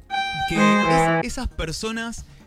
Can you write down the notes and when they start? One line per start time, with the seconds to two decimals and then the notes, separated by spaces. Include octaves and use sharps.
0.12 G5
0.55 G#3 C5
0.86 E3